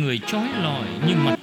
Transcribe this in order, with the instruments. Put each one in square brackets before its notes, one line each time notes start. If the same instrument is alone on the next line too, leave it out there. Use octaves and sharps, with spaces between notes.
[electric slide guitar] F4 G#4
[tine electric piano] G#2 A#3 G#6
[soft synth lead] A#3 [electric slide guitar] C4 F4 A4 [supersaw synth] E4 [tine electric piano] G5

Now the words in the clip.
người chói lọi như mặt